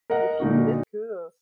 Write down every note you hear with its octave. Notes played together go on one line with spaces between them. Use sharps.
A#4 D#5 F#5
A#2 D3 D#4 F#4